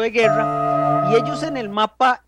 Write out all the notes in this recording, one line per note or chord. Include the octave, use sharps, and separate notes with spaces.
D3 E5 F5 D#6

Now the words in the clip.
de guerra, y ellos en el mapa